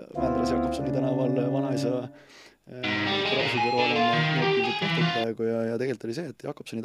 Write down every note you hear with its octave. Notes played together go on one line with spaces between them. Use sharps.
D2 B3 C4 E4 F4
C#3 D4
G#2
G3
G#3
A#2
G#5
D3
F4
D#3
G4
G#4
E3
F4